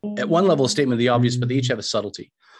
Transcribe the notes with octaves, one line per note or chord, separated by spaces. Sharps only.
G#3
B2